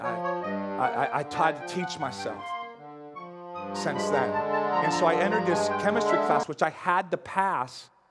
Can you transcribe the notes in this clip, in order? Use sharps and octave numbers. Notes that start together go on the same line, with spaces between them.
F3 C#5
C#5
G2 D#5
A#3 F#5
G5
D3
A5
G#5
F3 G5
F#5
G2 F#5
G5
A#3 C6
D3
F3 C#6
G2 D#6
A#5
G#3 B5
A#5
D3 A5
A5
F3 A#5
A5
A#5
G2
A#5
G#3 G#5
G5
D3
E5
A#3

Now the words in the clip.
I, I, I tried to teach myself since then. And so I entered this chemistry class, which I had to pass